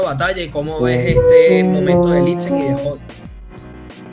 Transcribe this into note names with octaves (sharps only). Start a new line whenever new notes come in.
B2
B4
F#3
F3
C#4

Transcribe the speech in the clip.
batalla y cómo ves este momento de Litzen y de J?